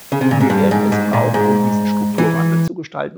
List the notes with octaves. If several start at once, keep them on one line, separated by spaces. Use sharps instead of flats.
C#3
C3
A#2
G#2
G2
G#2
G#2
A#2
G#2
E3